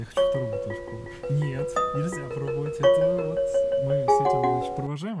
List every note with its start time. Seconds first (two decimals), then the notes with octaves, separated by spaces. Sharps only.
0.17 F4 C#5 C#6
0.34 F4
0.53 B4
0.70 F4
0.88 F4
1.06 F4
1.23 B4
1.42 F4
1.59 B4
1.76 B4 D#5 D#6
1.95 B4
2.12 F4
2.31 A#4
2.48 A#4
2.66 A#4
2.83 F4 C#5 C#6
3.01 C#5
3.19 A#4
3.37 C#5
3.54 C#5
3.72 C#5
3.90 C#5
4.08 F4 G#4 G#5
4.25 F#4 C#5 F#5
4.43 C#4 F#4 F#5
4.61 B4